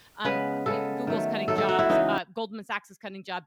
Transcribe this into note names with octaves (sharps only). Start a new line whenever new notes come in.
C#3 G#3 B3 B4
C#3 G#3 B3 A4
D#3 F#3 A3
D#3 F#3 A3 A4
A4
F#4
E4
C#3 E3 G#3 D#4